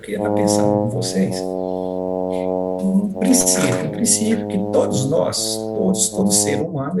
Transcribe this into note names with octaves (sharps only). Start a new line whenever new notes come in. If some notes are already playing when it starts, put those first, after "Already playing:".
G#2
F#2
F#2
F#2
G#2
A2
G#2